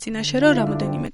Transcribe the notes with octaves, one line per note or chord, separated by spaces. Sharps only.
D3
F4
E4
D4
C4